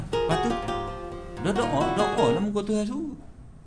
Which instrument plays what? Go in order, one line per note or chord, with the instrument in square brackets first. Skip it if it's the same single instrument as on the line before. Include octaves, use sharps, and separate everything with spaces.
[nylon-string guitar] F3 G#4 A#4
F#4 G#4
G#2
F4 G4
G#2
F4 G4
F3
F3
G#2
F#4
A#2 D#4 F4
E4 F#4
G3
F#4 G#4
G3
G#4 A#4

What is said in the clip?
Lepas tu, dia doa, doa lah muka Tuhan suruh.